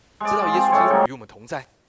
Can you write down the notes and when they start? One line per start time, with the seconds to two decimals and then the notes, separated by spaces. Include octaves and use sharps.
0.20 G#3 D5
0.42 F4
0.54 C4 C6
0.72 A2 G#3 A3 C#5
0.90 C#3 F#3 G3 D#4